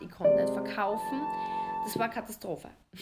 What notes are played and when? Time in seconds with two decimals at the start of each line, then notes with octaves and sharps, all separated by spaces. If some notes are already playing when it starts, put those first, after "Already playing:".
0.24 C3 G#3 D5
0.84 F#1 E3 A5